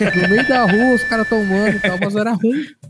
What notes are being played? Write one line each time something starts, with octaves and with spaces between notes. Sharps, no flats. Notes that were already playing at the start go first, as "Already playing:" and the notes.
A6 D7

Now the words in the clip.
No meio da rua, os caras tomando e tal, mas era ruim.